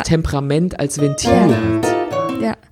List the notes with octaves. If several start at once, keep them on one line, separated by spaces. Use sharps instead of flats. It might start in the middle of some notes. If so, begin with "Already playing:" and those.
D#5
A#3 F4 D5
A2 A3 E4
D#4 F4 G4 A4 B4
D3 E3 C#5
C4